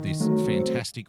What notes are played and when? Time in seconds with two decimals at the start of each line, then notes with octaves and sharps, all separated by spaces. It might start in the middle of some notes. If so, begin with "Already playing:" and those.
Already playing: D#3
0.20 F#3 A3
0.47 C4